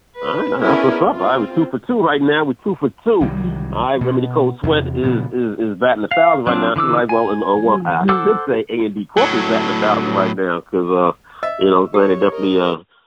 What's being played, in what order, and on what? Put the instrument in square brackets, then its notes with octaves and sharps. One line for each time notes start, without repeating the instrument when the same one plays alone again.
[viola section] B4
B3 C#4 D4 E4 G#4 A#4
C4 F4
[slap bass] C2 D#3 F#3 G3
B2
E2 C3
A#2 C#3 F3 B3
[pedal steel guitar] F5
F#3 C4 D4
D3 E3 D6 E6
G#5
A4 C5 F#5 D6 E6
[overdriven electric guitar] A2 F#3
[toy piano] D#5 [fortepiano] E5
[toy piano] G4 [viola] C#5
[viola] A#4 D#5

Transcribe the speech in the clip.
All right, that's what's up. All right, we're two for two right now. We're two for two. Mm-hmm. All right, Remedy Cold Sweat is is is batting a thousand right now. She's like, well, uh, well, I Mm-hmm. should say A and D Corp is batting a thousand right now because uh, you know, what I'm saying they definitely uh,